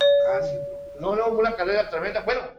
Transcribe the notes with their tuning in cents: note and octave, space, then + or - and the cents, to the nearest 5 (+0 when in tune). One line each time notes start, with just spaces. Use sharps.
C#5 +45